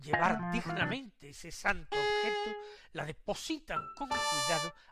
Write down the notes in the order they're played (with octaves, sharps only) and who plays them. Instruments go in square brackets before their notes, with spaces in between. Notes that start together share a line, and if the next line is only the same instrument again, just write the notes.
[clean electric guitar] F4 C5 D#5 F5 G#5
A3 A#3 E5 F#5
F3 F4
E3 F4
C3 E3 F#3 D4
[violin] G#4
[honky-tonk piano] E6
[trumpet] D5 [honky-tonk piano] A5 A6